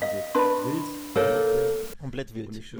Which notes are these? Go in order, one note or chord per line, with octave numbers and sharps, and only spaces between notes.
D#5 F5
D4 B4 B5 C6
A#3 A4 A#4 C#5